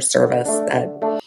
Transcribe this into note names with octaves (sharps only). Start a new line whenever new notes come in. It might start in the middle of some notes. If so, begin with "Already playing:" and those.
D3
A3 D4
D3
A3 D4